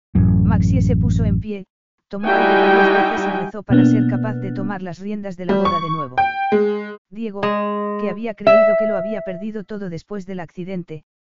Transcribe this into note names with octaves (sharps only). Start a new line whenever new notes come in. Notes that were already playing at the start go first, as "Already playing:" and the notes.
A1 F#2
G3 D#4 E4 F#4 G5 G#5
B2 A#3 B3 D4
G3
C#6
G5
G#3
G#3
E5